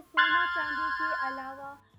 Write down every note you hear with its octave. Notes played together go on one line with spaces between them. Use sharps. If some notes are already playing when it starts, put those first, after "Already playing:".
C6 F6 F#6 G#6 A6